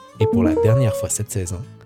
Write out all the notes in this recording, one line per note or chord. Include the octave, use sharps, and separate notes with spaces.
A4
A#3
D#4
A#4
C#5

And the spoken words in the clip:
et pour la dernière fois cette saison,